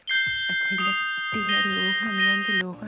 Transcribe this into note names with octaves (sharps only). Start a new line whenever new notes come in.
G6 C7 G7
D#6 C7 F7
A#6 D#7 G7
A#6 D#7 G7